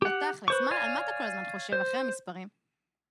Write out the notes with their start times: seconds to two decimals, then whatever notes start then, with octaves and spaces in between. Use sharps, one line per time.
0.02 G4 F#5
0.48 B4 C5 C#6
0.71 C#5 D5 F5 G#5
1.72 C5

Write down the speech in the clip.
בתכלס? מה, על מה אתה כל הזמן חושב אחרי המספרים?